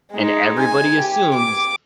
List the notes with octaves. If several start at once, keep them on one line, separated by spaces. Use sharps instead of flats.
G#3 D#4
G#5
G4
D6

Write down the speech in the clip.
and everybody assumes